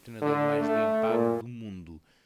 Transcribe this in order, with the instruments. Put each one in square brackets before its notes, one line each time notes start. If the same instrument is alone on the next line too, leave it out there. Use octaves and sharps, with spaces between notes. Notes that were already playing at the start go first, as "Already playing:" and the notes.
[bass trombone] D3
A3
A#2